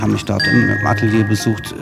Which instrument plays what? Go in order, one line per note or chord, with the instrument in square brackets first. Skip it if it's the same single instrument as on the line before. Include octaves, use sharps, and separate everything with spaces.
[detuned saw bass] D#3 [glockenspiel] G#6 A#6
[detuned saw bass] G#2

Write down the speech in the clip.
haben mich dort im Atelier besucht,